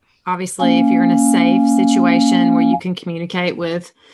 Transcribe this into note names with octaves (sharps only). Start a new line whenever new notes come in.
A#3 C#4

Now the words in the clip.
Obviously, if you're in a safe situation where you can communicate with